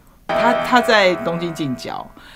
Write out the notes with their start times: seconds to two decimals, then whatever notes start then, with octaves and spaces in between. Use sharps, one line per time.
0.29 E2 E4 D#5 G5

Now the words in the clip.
它它在东京近郊，